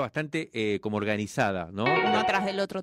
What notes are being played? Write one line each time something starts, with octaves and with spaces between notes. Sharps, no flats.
F#4
A#4
F#5